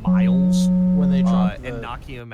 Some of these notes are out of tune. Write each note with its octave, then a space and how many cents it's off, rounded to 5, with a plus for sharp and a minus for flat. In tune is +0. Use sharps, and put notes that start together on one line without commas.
F#3 -25